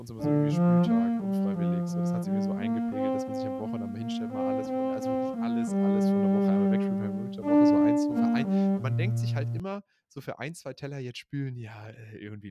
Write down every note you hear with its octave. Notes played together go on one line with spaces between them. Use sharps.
D3
F3
A#3
G3
F3
F3
G3
A#3
C4
C4
A#3
A#3
C4
C4
C4
A#3
G3
D4
A#3
G3
A#2